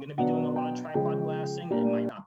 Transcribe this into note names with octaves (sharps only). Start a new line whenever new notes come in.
B2 F#3 B3 D4 F#5
G5
C#3 F3 G#3 G5
A#2 G3 A#3 D4